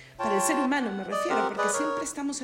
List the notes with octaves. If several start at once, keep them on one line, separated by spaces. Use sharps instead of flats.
F4 C#5 G5 A5
F#5
D5 D#5
C4 G4 A#4 F#5
G#4 B4 D5 D#5
A#4 C#5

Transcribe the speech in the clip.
para el ser humano me refiero, porque siempre estamos